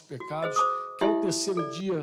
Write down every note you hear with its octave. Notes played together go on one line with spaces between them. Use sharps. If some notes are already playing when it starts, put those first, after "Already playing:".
F#4
G#4 C5 D#5
C5 A5 D6 D#6
D#4 E4 G4 D#5 E5 C6
A4 D5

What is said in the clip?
pecados, que ao terceiro dia